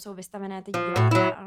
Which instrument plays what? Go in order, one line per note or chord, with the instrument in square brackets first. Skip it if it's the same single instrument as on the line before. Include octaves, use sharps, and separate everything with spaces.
[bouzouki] F3
A2 F#4
F#3 E4